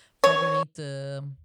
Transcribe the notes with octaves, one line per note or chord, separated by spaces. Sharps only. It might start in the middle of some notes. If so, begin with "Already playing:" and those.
C#5